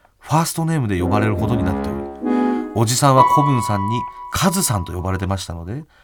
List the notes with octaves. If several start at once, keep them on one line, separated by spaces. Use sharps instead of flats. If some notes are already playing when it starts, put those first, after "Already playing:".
C2 F2 B2
C#2
A3 B3 D4 D#4 F#4 G#4
B5 C#6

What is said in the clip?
ファーストネームで呼ばれるほどになっておりおじさんは古文さんにカズさんと呼ばれてましたので